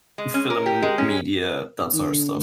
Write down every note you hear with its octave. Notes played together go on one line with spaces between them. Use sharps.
G#3
C#4
A#4
G4
G#3
C#4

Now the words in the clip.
film media, that sort of stuff.